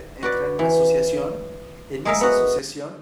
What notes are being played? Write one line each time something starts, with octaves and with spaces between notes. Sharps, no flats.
F#4 B4 D5
E3
G#3 G#4 A#4 E5 F5
B3 F#4